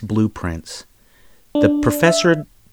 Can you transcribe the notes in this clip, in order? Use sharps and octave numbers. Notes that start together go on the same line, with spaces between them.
D4
E5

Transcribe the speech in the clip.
blueprints, the professor